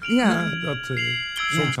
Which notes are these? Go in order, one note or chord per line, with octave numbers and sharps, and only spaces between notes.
F6 D7 F7 F#7
G#6
C7 F7 F#7
E6 G#6 D7 G7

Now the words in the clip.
Ja. dat, uh, soms ja.